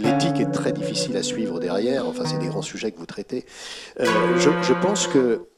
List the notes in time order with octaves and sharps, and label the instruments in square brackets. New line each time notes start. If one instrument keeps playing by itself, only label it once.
[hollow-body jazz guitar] D3 C#4 F5 [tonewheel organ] C#5
[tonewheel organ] F3 B4 C#5
B3 B4
[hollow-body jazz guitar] D#3
[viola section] F3 [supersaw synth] B4 C#5